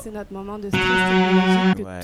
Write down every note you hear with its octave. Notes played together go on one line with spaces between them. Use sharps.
F#3